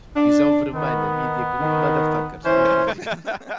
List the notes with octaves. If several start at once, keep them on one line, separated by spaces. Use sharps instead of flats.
D4
D#3 B3
D#3
E3 C#4 E4 C5